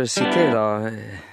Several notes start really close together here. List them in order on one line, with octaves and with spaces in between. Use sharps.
G3 D4 B3 E4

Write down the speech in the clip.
sitere